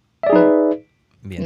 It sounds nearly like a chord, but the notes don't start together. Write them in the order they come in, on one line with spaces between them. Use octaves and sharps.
E5 D5 G#4 D#4 B4